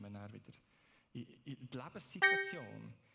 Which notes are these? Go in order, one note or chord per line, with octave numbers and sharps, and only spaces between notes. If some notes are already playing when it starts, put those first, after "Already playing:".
G4 G6 A#6 C#7